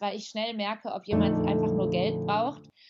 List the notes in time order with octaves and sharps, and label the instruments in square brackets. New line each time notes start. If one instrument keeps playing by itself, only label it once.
[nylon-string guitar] F2 A#2 D3 A3 D4 D#4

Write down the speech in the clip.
Weil ich schnell merke, ob jemand einfach nur Geld braucht